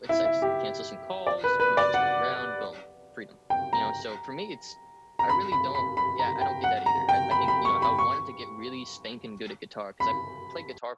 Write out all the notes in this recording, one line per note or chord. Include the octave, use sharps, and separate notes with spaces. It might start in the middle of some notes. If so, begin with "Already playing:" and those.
E4
E4
G4
D5
B4
B4
D5
F#5
G5
A#5
A#5
B5
B5
B5
B5
A#5
G5
F#5
A#5
G5
B5
B5
C#6
B5
C#6
B5